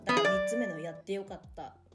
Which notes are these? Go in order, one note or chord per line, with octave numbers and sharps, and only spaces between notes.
B3
G#4
D5